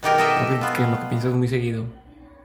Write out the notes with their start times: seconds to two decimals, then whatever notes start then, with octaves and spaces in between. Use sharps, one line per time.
0.03 B2 D#3 G4 A#4
0.18 A4 D#5 E5
0.61 B3 F4